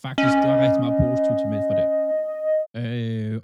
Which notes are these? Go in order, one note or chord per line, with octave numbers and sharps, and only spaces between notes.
C#4 D#5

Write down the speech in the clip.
faktisk, det var rigtig meget positivt til med fra det. Øh,